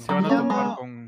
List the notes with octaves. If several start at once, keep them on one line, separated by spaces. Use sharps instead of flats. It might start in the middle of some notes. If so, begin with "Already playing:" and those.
F#3
C#4
G#3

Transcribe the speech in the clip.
se van a topar con...